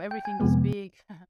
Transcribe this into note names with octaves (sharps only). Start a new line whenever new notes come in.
G5
G#5
F2 C3 F3 G#3 B3